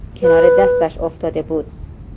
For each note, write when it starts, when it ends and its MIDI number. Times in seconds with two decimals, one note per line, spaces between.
0.22 0.82 71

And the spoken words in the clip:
کنار دستش افتاده بود